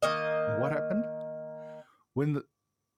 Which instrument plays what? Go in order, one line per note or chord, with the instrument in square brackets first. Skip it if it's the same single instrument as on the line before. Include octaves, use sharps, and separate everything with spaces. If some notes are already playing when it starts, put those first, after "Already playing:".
[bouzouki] D#3 A#3 D#5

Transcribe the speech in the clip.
And what happened? When the,